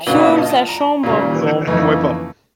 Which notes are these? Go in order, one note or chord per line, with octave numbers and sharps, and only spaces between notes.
A#2 C#3 A#3 B3 D4 F#4
F4 D#5 A5
A#5
A#2 C#3 G3 A#3
E3
F2 C#3 E3 A3 A#3 D#4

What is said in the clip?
un piole, sa Canadien. chambre. Non, vous pourrez pas.